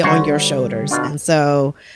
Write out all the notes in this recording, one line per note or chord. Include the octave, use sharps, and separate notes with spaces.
D3 G3 F#4 C5 C#5
B2 D4 F4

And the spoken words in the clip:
on your shoulders. And so